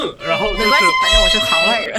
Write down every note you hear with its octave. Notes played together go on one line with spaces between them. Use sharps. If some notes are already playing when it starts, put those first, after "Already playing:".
D5
C6
E5
E5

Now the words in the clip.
嗯，然后、就是、没关系，反正我是行外人。